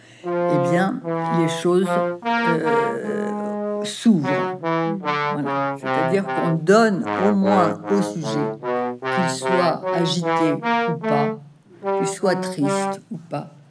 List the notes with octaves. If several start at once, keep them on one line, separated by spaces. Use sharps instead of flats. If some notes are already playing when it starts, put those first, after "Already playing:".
F3
E3
F3
A#3
A#3
G#3
F#3
E3
D3
C#3
C3
C3
G#2
G#2
G#2
A2
B2
C3
C3
F#3
E3
A#3
A3
G3
F#3
G3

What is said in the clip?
eh bien, les choses euh, s'ouvrent. Mm. Voilà. C'est-à-dire qu'on donne au moins au sujet, qu'il soit agité ou pas, qu'il soit triste ou pas,